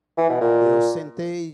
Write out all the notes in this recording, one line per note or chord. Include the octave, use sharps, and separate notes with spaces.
E3
B2
A#2